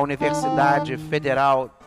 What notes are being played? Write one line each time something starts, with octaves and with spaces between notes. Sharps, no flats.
D#3 D4
C4
D#3
D#4
D4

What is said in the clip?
Universidade Federal